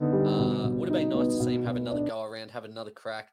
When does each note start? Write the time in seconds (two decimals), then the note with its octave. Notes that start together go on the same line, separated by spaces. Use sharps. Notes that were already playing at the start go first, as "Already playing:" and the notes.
Already playing: D3 B3 D#4
0.13 G3
0.38 B2
0.64 B2
0.90 D#4
1.14 B3
1.40 B2
1.66 B2
1.92 D4